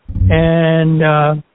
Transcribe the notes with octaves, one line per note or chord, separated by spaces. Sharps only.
F2
G#2
F#2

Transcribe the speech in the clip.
and uh,